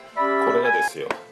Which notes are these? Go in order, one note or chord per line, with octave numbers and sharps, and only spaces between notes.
C#4 G4 D5 E5 B5
G#5